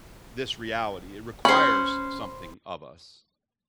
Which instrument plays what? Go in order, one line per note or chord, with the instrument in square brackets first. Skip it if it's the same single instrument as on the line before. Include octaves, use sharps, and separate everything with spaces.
[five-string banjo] C#4 [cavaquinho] C5 B5